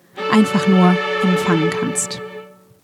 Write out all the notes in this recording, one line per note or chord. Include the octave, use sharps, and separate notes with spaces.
F#3 A4 D5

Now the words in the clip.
einfach nur empfangen kannst.